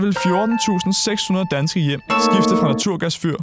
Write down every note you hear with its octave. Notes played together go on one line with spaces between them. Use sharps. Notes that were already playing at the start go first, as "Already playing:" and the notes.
C5 A#5 F6
A5
A3 A#3 D#4 C#5 A5 E6